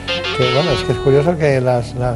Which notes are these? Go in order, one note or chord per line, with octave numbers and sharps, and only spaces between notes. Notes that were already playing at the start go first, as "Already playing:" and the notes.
F3 C5
F3 F#4
A4
F#3
F#4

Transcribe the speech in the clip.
que bueno, es que es curioso que las,